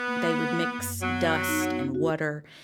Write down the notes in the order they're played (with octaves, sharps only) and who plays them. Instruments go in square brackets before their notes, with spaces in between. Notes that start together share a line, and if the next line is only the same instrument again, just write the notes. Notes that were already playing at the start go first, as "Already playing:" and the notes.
Already playing: [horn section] B3
[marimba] A#3
A#3
A#3
F#2
[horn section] F#3 [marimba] B3
[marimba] F#4
D#4
B3
F#4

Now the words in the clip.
They would mix dust and water,